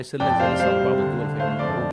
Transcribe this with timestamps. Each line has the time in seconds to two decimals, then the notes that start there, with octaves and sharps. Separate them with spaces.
0.20 F2 D5 G5
0.39 C3 C5 F5
0.60 G3 C5 F5
0.80 C3
1.00 D3
1.20 D3
1.39 A3 C5 F5
1.59 F2 D5